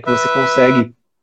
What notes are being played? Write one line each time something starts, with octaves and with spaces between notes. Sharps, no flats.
B4 E5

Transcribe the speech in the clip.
Que você consegue